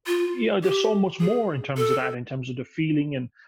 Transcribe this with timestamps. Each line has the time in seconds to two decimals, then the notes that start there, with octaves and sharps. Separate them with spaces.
0.07 F4
0.64 G4
1.21 G#4
1.77 A4